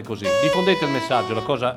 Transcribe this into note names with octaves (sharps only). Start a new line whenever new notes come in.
C#5
B4
E4
F#4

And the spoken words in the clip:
così. Diffondete il messaggio, la cosa